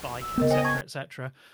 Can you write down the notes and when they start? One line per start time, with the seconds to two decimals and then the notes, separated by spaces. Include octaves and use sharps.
0.21 E6
0.38 C#3 B3 C#4 A#4 D#5
0.50 C5 D#5 G5 G#5
0.64 A5 C#6 G#6